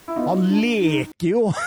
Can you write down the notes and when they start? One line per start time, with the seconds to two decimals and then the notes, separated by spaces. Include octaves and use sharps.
0.08 E4
0.16 B3 D#4 F4
0.49 D4
0.81 D#4